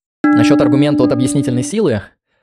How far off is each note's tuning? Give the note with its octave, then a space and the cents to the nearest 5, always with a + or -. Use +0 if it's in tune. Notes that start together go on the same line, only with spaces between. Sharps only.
D4 +20
D4 -20